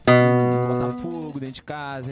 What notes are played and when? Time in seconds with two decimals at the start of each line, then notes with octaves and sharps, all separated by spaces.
0.07 B2